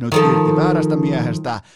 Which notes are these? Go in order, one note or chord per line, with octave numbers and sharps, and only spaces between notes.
D#3 F3 A4